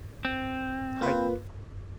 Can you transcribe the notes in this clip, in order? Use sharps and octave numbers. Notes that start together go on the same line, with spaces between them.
C4
A#3 F4 B4